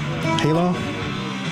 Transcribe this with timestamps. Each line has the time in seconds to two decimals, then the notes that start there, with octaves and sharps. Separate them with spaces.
0.24 E4
0.54 F#4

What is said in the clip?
Hayloft.